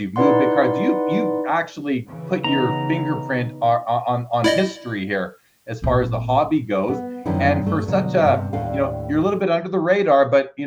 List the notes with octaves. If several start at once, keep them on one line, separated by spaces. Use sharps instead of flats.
D#4 E4 B4 D5 F#5 C6
C#3 E3
B3 D#4 A#5
E4 D5 D#5
G#1 A#2
B3
F#2 D3 D#3 F3 D4 E4
G2 A3
B2 D3 F#3
G2 C3
D#2 A2 A3 D4 A4 F5